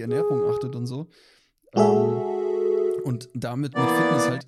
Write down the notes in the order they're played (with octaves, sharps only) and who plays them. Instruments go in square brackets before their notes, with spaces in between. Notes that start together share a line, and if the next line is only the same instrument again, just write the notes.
[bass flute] G#4
[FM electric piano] G#3 F#4 G#4 A4 E5
[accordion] E3 A#3 B3 D5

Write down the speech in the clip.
Ernährung achtet und so, ähm, und damit mit Fitness halt